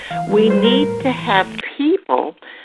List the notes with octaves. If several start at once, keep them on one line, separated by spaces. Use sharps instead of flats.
E3 F5
G3
B4
G3 C5
B4
A3 A#4
A2
E3
E3
A3